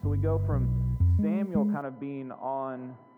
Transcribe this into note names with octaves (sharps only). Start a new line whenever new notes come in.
G1
B1
F2
G#3
G#3